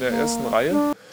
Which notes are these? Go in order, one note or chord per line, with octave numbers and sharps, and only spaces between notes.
A#3
D4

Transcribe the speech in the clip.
der ersten Reihe